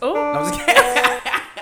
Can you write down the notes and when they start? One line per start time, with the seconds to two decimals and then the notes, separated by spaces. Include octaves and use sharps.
0.14 D4
0.69 A#3
0.73 B3